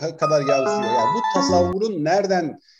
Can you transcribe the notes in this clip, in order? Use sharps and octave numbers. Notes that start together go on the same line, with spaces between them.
D#6
E5
G#3
A5
B5
A5
C#4
F#2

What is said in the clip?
kadar yansıyor. Yani bu tasavvurun nereden